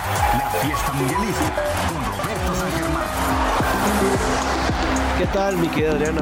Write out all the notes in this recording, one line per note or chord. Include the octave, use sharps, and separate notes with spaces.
G#5
F#5
A4
C#6
C#6
F#4
B5
D#4
D5
D5
F#3
E4
D#5
D#4
G6
G#3
G4
A4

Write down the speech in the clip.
fiesta mundialista con Roberto San Germán. ¿Qué tal, mi querida Adriana?